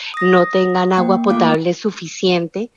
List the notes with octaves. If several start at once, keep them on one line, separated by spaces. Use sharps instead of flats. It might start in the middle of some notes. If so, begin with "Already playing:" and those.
D#6 A#6
A#3 G5
A3 A#3 F4 F5 D6